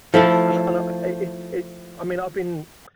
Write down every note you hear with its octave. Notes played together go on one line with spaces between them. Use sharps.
F3 A3 E4 A4